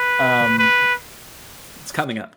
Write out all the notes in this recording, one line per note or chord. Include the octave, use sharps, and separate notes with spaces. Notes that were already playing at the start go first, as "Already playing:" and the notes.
Already playing: B4
B4